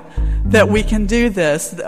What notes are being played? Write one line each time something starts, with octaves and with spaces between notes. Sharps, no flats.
G#1
G2
D1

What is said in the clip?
that we can do this.